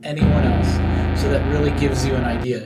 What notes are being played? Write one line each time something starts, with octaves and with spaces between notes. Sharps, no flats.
A1 E2 C3 G3